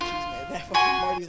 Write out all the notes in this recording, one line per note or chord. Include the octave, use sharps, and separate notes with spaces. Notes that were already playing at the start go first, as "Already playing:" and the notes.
F4
F#4 G#5 C6